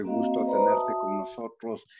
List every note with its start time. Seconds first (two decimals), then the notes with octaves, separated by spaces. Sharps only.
0.05 A#3 C4 F#4 D#5 F5
0.46 B4 C5 D5 D#5 A#5 B5
0.68 F#4 E5 A5 D#6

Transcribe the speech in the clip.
gusto tenerte con nosotros.